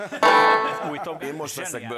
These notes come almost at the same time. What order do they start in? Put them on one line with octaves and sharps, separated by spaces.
A3 E3 G3